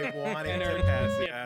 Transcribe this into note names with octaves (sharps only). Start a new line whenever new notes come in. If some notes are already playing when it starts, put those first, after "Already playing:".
Already playing: D#5
F#2 C#5
F#2
F#2
A#2
G#2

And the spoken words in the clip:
They want it and to pass, yeah.